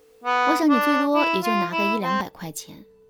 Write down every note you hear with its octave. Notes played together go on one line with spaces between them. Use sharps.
B3
D4
E4
F4
E4
C4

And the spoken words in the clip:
我想你最多也就拿个一两百块钱，